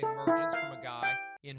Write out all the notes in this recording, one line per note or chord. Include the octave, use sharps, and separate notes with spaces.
A4
E4
F5
G5